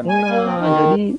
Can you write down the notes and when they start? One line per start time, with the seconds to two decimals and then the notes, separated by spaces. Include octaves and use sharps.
0.09 G#5
0.30 A#3
0.45 C4
0.58 D#3